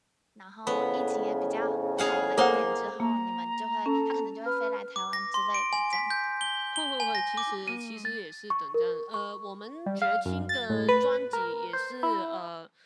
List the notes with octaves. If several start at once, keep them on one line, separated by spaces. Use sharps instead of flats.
F2 A2 C#3 B3 B5
G#4 F5 F#5
A#3 A4 C5 F#5 C6
A#3 A#5
C#4 A4
B4 F6
D6
A#6
C6
D7
G#5
B6
G6
G7
G7
G#5
A#6
D6
D#7
A6
C#6
A#4
C#6
G3
F5
F#2
A6
A2
B4
A#4
C5
E4